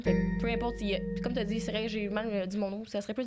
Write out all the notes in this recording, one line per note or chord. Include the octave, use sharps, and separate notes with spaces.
G1 F3 G3 A#4 A#6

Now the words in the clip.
Fait que peu importe. comme tu as dit, c'est vrai, j'ai mal euh, dit mon nom, ça serait plus